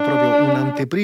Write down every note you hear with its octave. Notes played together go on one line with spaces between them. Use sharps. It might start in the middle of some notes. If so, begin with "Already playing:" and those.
Already playing: D4